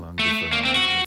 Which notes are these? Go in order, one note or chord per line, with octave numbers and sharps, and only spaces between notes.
A3
A#3
C4
F#4